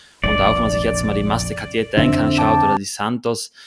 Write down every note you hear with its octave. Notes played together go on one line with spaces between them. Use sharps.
F1 A#1 D5
F2 D3 C4 D4 E5
G5 A5 D6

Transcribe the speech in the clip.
Und auch wenn man sich jetzt mal die Master Cartier Tank anschaut oder die Santos,